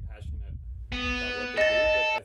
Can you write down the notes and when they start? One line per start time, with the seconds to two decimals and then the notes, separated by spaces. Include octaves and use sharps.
0.92 B3
1.58 A4 D#5 A6